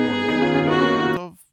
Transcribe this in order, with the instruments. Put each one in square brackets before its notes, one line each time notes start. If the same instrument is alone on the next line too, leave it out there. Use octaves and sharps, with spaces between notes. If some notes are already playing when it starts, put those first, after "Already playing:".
Already playing: [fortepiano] B3 D#4 [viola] G#4
[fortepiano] B3 D#4
C#4 F4
C#4 F4
[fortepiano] B3 D#4 [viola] F#4
[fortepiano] A#3 C#4
D#4
F4